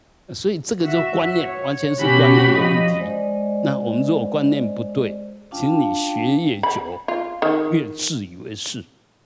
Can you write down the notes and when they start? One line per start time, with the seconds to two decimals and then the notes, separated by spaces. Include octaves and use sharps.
0.82 F#4 E5
1.40 C#5
1.98 B2 C#4 F#4 G4 B5
2.51 F3 D#5
2.99 G#3 C5 D5 D#5
5.51 C#4 D4 F4 F5 G5 A5
6.63 B5
7.08 F4
7.42 D#3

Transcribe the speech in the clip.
所以这个就观念，完全是观念的问题。那我们如果观念不对，其实你学越久，越自以为是；